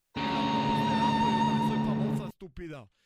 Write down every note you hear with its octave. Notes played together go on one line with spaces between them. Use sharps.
D2 C#3 A#5